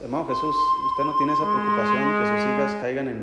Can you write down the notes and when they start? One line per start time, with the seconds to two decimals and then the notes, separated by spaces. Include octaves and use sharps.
0.29 C6
1.44 G#3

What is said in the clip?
Hermano Jesús, ¿usted no tiene esa preocupación que sus hijas caigan